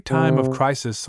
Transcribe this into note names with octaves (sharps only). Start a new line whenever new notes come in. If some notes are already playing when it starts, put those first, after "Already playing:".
C3